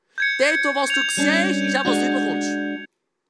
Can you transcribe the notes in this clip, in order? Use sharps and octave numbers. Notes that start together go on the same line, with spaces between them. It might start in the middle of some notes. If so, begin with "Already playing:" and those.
G6 G#6 C#7
G6 G#6 F7
G3 C#4 D4
G#3 D4 F#4